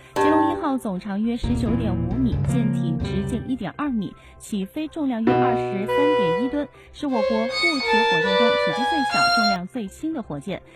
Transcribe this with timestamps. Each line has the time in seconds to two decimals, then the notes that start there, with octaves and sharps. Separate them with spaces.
0.16 G2
1.43 D#1 C2 A#2 A#3
1.65 E1 A#2 E3 C4
2.11 B1
2.32 C#2 G2 C#3
2.48 C#3 F3 A#3 C4
3.00 C#2 F#2 C3 G3
5.27 B2
5.88 B4
7.11 C5 C#5
7.51 D#6 C#7
7.82 A#4 A5
8.22 B4 D5
8.72 G#5
9.10 F5 F6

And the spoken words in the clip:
捷龙一号总长约十九点五米，舰体直径一点二米，起飞重量约二十三点一吨，是我国固体火箭中体积最小、重量最轻的火箭，